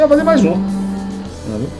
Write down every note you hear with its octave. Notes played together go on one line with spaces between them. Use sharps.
G3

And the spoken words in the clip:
vai fazer mais um. Entendeu?